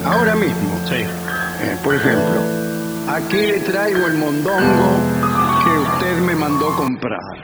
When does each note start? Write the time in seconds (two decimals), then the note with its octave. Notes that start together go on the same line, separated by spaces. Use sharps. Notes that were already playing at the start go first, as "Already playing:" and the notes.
Already playing: F2 D3 F3 A3 C#4
0.12 G6
1.28 G6
1.40 G#6
1.90 F#6
1.96 G6
2.03 A2 E3 A3 D4 G#6
3.32 G#6
3.95 G6
4.48 G6
4.58 F2 C3 F3 G#3 B3 F#6
5.23 D#6
5.35 D6
5.49 C#6
5.63 D6
5.87 D6
6.50 C#6
6.67 C6